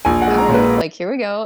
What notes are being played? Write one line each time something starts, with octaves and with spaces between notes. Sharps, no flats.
A#1 G#5
F#5
G#3
A#5
A#2
B4